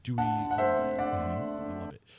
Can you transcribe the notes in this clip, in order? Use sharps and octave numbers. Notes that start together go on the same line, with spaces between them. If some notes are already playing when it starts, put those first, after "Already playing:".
D3 F#5 A5
D3
F#5
A3 C5 E5
C4
D3 D5 F#5
A3
D3
D3